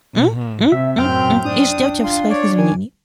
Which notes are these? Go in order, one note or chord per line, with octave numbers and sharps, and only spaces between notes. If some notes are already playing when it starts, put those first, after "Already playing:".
C3 E5
F#2 C4 G5 F6 G6
D4 D#6
F4 C6
C#5 D5
D#3 G#5